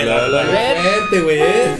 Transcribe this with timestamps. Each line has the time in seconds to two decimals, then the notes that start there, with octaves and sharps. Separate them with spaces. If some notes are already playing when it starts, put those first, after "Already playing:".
0.16 E6 F6
0.50 A5
0.78 D#6
1.38 F#4 G#4